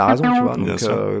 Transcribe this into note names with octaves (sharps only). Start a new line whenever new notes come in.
C4
B3